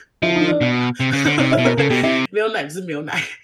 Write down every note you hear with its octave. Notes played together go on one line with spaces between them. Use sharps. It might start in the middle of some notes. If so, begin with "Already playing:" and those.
F3 E4
D#4
D4
B2
C3
C#3
D3
C3 D#4
E4
B2
A#4
C#3 A4
B2 G4
C3 E4